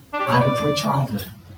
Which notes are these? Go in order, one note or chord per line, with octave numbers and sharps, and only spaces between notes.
D4
G4
C#5
B4
D5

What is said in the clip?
I had a poor childhood.